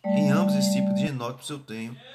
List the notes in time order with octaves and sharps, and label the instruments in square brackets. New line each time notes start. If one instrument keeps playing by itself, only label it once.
[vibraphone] G3 A3 D5